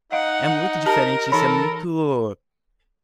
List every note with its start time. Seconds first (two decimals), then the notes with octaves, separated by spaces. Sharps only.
0.12 D#4 D#5 F5 F#5
0.86 G4 A#4 A5 A#5
1.32 E3 D#4 A4 A#4 B5